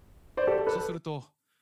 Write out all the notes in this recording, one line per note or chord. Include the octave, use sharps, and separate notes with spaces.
C5 D5
G4 A4
A4 B4